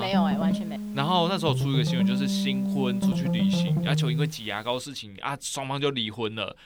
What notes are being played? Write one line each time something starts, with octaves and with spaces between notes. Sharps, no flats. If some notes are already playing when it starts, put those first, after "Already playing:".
G3
G#3
G3
G#3
C3
C#3
D#3
F3
G3
G3
F3
F3
G3
F3
D#3
F3
D#3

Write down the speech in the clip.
没有哎、欸，完全没。然后那时候出一个新闻，就是新婚出去旅行，而且因为挤牙膏的事情啊，双方就离婚了。